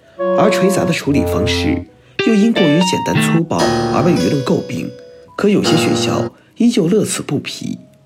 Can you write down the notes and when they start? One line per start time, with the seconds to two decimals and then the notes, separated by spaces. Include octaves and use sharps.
0.19 F#3 F4 C#5
1.07 F2
2.20 G4
2.56 A4 D5
2.81 A#5
3.15 D#3 A3
3.59 D2 A#2 D#3 C#5 D#5 B5
4.16 B4 C#5
5.64 G2 A#2 G#3 F5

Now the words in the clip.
而锤砸的处理方式又因过于简单粗暴而被舆论诟病，可有些学校依旧乐此不疲。